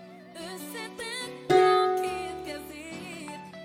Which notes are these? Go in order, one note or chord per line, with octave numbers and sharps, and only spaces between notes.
F#4 G#4